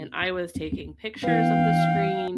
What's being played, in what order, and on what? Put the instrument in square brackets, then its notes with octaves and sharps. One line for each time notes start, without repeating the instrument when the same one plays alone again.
[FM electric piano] E3 B3 [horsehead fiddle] F5 G5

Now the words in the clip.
And I was taking pictures of the screen.